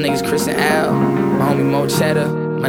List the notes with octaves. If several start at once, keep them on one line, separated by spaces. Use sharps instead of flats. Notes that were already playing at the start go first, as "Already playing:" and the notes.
C2 F5
A#2
C2
G3
C2 D#5
A#2
C2
G3
G1
G2